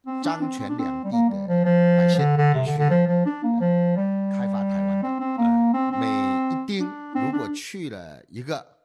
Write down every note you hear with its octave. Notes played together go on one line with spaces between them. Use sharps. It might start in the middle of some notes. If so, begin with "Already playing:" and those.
C4
D4
C4
C4
D4
C4
G3
A#3
G3
F3
F3
F3
D3
D3
C3
D3
D3
F3
F3
D4
A#3
F3
G3
C4
C4
A#3
C4
C4
D4
C4
D4